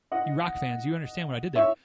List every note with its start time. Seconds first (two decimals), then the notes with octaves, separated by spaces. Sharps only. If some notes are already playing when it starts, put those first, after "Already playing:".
0.12 D#5 F#5
1.55 C#5 E5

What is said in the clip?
You rock fans, you understand what I did there.